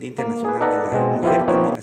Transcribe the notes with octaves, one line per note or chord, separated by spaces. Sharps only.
A#3
G#4 B4
D#4 A4 B4 D5 F#5 A#5
B2 G#3 C4
F3 B3 E4 F4 G4
F3 A#3 C4 D#4 B4 C#5